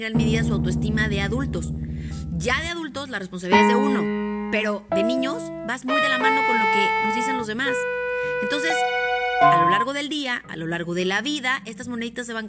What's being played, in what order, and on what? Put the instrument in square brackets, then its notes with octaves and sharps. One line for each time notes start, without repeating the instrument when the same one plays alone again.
[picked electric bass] E1 C#2 D#3 A#3
[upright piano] G#3 A#5 B6 D7
E4
[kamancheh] D#5
A4
[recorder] B4
[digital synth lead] F#5
[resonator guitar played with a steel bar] D3 F5 [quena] C6